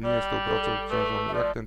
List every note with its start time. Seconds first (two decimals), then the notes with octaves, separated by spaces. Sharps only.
0.04 G3 D5
0.47 A4
0.91 A3 B4
1.29 E5
1.34 F3 D5